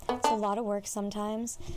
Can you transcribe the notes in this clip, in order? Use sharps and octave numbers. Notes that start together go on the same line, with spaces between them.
B3
D4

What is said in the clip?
It's a lot of work sometimes